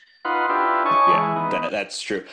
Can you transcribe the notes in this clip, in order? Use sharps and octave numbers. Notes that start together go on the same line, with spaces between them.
D#4 F4 B4 F#5 C6
D4 E4 F4 G4 B4
C#5 D#5 G#5 A5 C#6
E3 G#3
B3 D#4